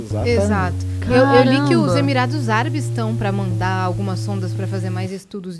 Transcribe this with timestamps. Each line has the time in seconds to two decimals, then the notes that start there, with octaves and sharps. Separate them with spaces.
0.11 G#2
0.21 G2
0.32 F#2
1.11 A#2
1.38 B2
1.64 C3
1.91 A#2
3.51 A2